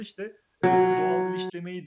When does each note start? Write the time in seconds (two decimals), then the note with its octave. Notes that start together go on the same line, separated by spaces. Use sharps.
0.63 F#3